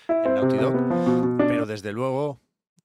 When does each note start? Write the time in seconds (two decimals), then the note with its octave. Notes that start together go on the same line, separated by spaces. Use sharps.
0.09 E4
0.25 C4
0.42 C3
0.58 C3
0.74 B3
0.90 F3
1.06 B2
1.23 B2
1.39 D4